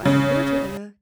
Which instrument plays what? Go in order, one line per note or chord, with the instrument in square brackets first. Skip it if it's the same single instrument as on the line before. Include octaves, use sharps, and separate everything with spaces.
[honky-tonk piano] C#3